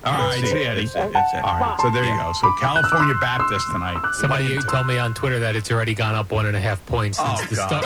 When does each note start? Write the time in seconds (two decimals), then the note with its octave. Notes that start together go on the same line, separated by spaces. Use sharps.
0.19 B4
0.44 B4
0.51 C5
1.15 F#5 A5
1.79 A5 C6
2.43 B5 D6
2.76 F#6
2.84 E6
2.92 D6
3.00 C6 E6
3.39 C6 E6
3.96 E6
4.04 D6 F#6
4.57 F#6
4.68 C6 E6